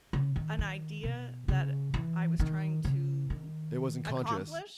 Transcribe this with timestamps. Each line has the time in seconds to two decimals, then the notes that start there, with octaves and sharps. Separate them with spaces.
0.13 C#3
0.36 D#3
0.59 D#3
1.03 B2
1.48 C#3
1.94 E3
2.39 D#3
2.85 C#3
3.30 D#3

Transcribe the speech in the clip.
an idea that I was trying to It wasn't conscious. Accomplish?